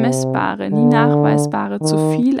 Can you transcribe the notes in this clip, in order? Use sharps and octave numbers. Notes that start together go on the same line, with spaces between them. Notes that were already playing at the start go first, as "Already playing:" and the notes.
Already playing: C3
D3
D#3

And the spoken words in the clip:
messbare, nie nachweisbare zu viel